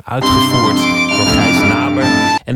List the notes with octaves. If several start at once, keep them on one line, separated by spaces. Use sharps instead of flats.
G2 C3 C6
G2 C6
F2
D6
G2 C3 F6
F2 A2
F2 D6
G2
F2 A2 A5